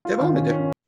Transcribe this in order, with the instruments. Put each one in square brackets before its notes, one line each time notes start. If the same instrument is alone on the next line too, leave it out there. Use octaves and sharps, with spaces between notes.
[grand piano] F4
D#3
C#4
C#4